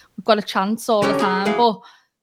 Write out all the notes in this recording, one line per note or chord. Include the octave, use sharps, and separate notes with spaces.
D3 F#3 C#4 G4 C#5
G#4 A#5
E3 F#3 G#3 G#4 F5